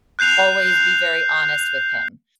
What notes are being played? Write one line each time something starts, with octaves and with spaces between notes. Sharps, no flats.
F#6 G6 C7 F7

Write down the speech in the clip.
always be very honest with him.